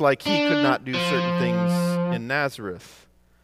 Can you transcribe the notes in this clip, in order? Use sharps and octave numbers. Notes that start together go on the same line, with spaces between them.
D4
F3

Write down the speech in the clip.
like he could not do certain things in Nazareth,